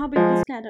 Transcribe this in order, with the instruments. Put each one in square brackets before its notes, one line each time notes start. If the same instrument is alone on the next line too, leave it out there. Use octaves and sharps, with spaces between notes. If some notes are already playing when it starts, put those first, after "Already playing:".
[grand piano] F3 G#3